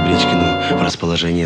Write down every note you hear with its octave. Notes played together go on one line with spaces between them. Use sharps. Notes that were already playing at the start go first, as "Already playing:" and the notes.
Already playing: F#2 F5
D3 F#3 B3
F#2
D3 F#3 B3